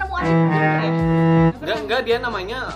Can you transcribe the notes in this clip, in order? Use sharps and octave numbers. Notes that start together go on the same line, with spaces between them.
E3
D#3
E3